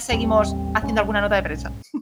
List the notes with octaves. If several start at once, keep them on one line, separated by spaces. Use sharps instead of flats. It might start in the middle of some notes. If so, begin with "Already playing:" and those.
A1 D#2 G3 C4
B1 G#2 G#3 C#4